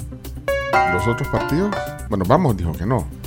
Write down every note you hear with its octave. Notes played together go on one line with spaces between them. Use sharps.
C#5
F#4 D#5 G5 B5 F6 C7
D4 F4
D5 F#5